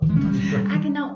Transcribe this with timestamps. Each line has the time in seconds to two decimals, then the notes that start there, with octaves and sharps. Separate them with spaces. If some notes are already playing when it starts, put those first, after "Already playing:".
0.02 E3
0.09 G#3
0.16 C#4
0.24 G3